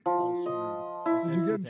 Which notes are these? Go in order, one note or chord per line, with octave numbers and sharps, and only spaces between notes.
F3
D#5
E4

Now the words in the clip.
all screwed." Like, Did you get in it.